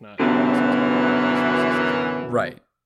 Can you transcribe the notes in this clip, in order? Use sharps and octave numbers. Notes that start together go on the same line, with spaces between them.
F#2 B2 D3 E3